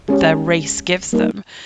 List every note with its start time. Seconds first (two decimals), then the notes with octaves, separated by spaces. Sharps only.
0.08 G#3 C#4 G4 G#4
1.13 G3 A#3 D#4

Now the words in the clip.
their race gives them,